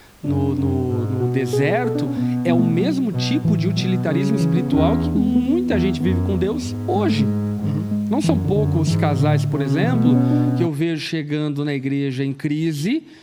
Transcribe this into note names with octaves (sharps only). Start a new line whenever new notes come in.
F#2 D4
F#2
G#2
B2 F#4
G#4
A4
D4
C#4
B2 B3
B2 B3
A3
F#3
B2
A2 E3
B2 F#3
C#3
F#3
E3
B3
E2 C#4
D4
G#3
A3
B3
E2
F#2 B3
E2
G#2
G#3
A3
G#3
G#2
G#3
F#2 E3
D3
F#2 D3
G#2 E3
A2 D3
C#3
B2 E3
A3
B3
C#4
D4
C#4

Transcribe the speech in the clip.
no, no, no, deserto é o mesmo tipo de utilitarismo espiritual que muita gente vive com Deus hoje. Uhum. Não são poucos casais, por exemplo, que eu vejo chegando na igreja em crise